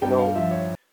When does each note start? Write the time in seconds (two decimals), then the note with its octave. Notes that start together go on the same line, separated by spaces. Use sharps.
0.02 G2 G5
0.18 F5
0.35 F3 E5
0.51 C#5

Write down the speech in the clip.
you know,